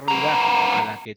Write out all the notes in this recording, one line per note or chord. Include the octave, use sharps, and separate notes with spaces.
B3 A#4